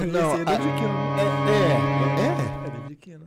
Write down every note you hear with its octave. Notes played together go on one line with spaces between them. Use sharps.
E4
G2 C#3 D#4